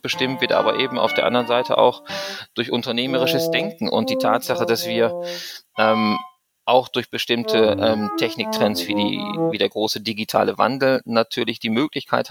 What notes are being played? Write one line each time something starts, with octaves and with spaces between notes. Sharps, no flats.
F3
D4
F#5
A#5
G3
E3
C4
F3
F3
F#5 C6
A3
G2
G#4
E4
A3
F2
G#2
G#3
E3